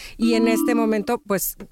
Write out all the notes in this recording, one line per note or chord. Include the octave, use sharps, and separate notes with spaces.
E4
B3
E4
D4